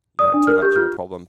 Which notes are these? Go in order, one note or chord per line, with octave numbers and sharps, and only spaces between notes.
D5 D#6
D4
A#4 F6
G4 G6
F4 F6